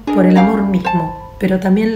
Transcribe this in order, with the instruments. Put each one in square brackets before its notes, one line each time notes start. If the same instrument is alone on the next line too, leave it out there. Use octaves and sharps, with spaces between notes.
[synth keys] D4 A#4 D#5 [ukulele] G#4
[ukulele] C#4 G4 F5 [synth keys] B5
[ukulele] C5 A5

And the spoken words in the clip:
por el amor mismo, pero también